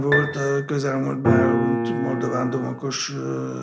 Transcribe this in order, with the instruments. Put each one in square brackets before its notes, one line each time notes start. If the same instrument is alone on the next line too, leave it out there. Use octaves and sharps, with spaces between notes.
[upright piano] A6
A#2